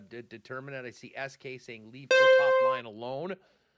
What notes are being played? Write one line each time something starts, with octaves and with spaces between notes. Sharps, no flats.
C5